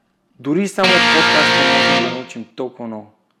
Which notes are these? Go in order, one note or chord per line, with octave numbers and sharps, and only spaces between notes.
F3 A#3